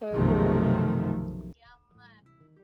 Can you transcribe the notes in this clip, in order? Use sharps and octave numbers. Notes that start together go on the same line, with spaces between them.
B1 F#2 C3 D#3 F3 A3